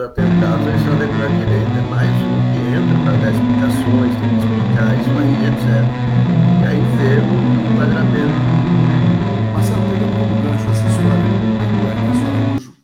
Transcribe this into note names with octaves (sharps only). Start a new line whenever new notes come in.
A2 F3
F3
A2
E3
A2 D3
A2 D#3
D3
A2 D#3
A2
A2 F3
A2 G#3
B2
B2
B2 F#3
B2
B2
B2
B2 F3
E3
B2
D#3
A2 G#3
A#3
A2
B3
A2 B3
B3
A2
C4
A2 B3
A2
A2 A#3
A3
A2 A#3
A3
B2 G3
B2 A3
B2 A#3
C#4
B2 D4
C#4
B2 A3
B2
B2
B2
B2 A#3
F#3
B2 F3
E3
B2 F3
F3
B2 F#3
B2 A3
A#3
B2
G#3
B2 G3
B2
B3
B2 A#3
A3
B2
G#3
B2 G3
F#3
B2
D3
B2 D#3
B2 E3
B2 F3
E3
B2
D#3
A2 F3
A2 G3
A2
A2 G3
A2 G3
A2
A2
A2
A2
A2
A2 F#3
F3
A2
F3
A2 G3
A2 A3
A2 G#3
G3
A2
A2 A#3
B3
A2
C#4
A2